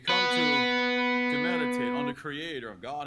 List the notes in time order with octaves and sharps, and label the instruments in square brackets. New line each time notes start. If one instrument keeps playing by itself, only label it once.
[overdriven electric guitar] B3 B4